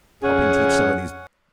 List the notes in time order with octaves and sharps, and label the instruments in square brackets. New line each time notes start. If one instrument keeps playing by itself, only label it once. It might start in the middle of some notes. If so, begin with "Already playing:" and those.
[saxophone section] F2 C#4 G#4 F#5